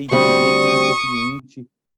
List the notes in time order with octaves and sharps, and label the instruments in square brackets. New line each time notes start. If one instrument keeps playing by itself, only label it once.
[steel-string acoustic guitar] D2 G3 C4 [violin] C#6 D#6